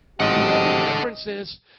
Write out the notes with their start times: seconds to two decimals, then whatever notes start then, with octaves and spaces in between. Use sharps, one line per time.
0.20 A1 G#2 F#3 C4 G4 A4 D#5 F#5